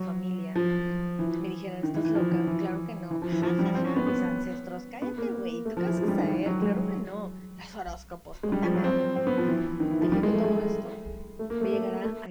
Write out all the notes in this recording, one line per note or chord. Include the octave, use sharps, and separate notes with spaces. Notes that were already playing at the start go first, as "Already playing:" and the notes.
Already playing: F#3
F3
E3
D#3
E3
E3
F3
E3
E3
E3
F3
E3
F3
G3
C4
C#4
B3
B3
B3
A#3
A3
F3
E3
F3
G#3
G3
D#3
E3
F#3
G#3
G#3
G3
F3
F#3
C4
C4
B3
F3
E3
D#3
E3
F3
G3
G#3
A3
G#3
A3
A#3
A3
A3
A3